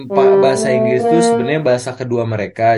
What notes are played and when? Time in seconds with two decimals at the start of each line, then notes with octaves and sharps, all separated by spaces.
0.11 G3
0.54 A3
0.99 A#3